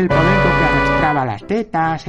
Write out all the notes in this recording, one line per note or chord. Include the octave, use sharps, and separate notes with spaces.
G1 C#3 B4 D5